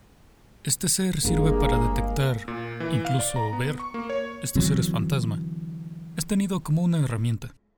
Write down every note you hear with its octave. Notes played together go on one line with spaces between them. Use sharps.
G1 G#3 A#3 G#4
A#2
E3
F5
D5
A#5
B3
C#6
A#3
C#5
D3 E3 F#3 C4